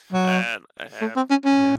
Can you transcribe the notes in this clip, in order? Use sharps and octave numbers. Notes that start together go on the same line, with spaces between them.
F#3
A3
C4
C#4
C#4